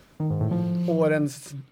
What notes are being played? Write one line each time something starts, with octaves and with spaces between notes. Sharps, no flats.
D#3
G#2
A2
F3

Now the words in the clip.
årens,